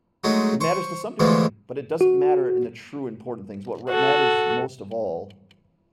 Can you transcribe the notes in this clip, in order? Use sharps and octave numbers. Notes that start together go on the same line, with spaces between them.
F#3 G#3 A3 D#4
C5 C#6
B2 D3 E3 F3 G#3 A3
F#4
F#4 A4